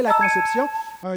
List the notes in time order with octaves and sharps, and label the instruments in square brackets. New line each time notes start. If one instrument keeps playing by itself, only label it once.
[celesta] D#5 A#5 E6 [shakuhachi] A5
[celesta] G#6 C#7 D#7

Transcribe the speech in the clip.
la conception, un